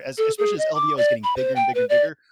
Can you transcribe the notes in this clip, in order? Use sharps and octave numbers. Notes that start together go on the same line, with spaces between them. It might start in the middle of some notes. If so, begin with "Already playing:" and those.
A4
G#4
D#5
D6
D5
B5
C5
G5
B4
D5